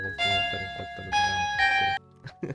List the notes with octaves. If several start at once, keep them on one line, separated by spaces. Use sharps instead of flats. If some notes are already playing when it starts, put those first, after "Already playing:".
Already playing: G#6
F5
G#5 G#6
G5 A#6